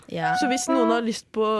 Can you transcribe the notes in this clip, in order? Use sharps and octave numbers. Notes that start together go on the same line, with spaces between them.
F#5
E4